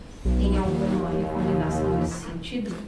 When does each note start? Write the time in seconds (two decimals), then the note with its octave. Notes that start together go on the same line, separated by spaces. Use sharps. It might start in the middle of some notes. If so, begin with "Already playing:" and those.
0.25 B1
0.65 D#2